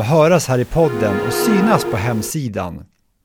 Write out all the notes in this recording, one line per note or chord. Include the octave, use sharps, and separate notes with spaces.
D#3 B3 F4 G#4 A#4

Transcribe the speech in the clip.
att höras här i podden och synas på hemsidan.